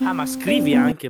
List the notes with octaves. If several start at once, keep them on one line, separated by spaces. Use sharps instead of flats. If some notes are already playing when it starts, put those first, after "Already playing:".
Already playing: C4
D4
C4
B3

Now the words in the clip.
Ah, ma scrivi anche